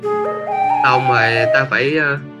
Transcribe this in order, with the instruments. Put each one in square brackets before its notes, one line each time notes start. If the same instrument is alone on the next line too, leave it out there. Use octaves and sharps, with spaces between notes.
[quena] G#4
D#5
G#5
G5
A#5
G#5
G5
G5
E5
D#5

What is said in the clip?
Xong rồi tao phải ờ,